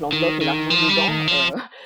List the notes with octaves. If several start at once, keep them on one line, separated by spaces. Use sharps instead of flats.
D#3
D#3
F3
G3
D#3
F3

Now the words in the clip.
l'enveloppe et l'argent dedans, euh,